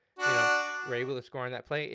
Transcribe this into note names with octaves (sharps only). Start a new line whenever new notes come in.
D4 F#4